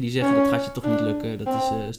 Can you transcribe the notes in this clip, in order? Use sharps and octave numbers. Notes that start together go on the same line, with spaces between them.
C#4
D4
C4